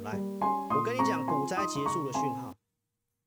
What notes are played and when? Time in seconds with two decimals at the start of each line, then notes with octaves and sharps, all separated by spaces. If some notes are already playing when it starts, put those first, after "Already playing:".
Already playing: A#3
0.13 G3
0.41 C#4 G#5 C6
0.70 A#2 C6 D#6
0.99 C4 A#5 C#6
1.28 F3 G#5 C6
1.57 D#4 C6 D#6
1.75 C6
1.85 C#3 A#5 C#6
2.14 C4 G#5 C6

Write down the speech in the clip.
来，我跟你讲股灾结束的讯号，